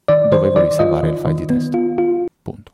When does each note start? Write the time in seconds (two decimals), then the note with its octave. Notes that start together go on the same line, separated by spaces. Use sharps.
0.08 D#3 D5
0.32 D#3 C5
0.56 D#3 D5
0.79 F4 D#5
1.03 D#3
1.27 D#3
1.50 B3
1.74 F4
1.98 F4